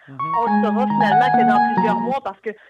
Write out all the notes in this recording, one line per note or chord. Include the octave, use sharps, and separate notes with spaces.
C#6
A#5
G#3 G#5
D#3 A#5
G#5
F#5
G#5
A#3 F#5
G#5
F#3 A#5